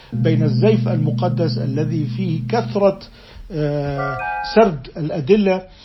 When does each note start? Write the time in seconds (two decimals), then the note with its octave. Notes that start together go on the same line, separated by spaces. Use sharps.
0.13 B2 G#3 A#3
3.96 C5 E5 F#5 D6 F6 B6
4.19 G#5 A#5 G6 D#7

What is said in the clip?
بين الزيف المقدس الذي فيه كثرة آه، سرد الأدلة